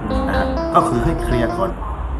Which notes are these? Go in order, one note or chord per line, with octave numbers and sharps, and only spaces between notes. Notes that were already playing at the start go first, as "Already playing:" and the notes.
Already playing: E3 A#3 D4 A4
C4
C4
E4
A2 E3 A#3 E4
F4
E4
F4
E4
F4